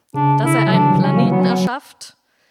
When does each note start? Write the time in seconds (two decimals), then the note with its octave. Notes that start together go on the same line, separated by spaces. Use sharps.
0.14 C#3 D4
0.44 D3 E4
0.67 F#3
0.73 E3 D4
0.87 G3
1.02 F#3 C#4
1.16 A#3
1.27 E3
1.31 F#3 B3
1.41 C#4
1.50 B3